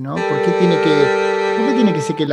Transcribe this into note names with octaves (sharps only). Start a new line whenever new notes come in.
G3 A4 A#4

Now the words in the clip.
¿no? ¿Por qué tiene que... ¿Por qué tiene que ser que el